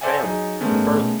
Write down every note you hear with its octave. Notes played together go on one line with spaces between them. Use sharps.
A4 C5 D5 E5 F#5 G#5
F#3 D#4 G#4
D#3 G#3 A3 B3 C#4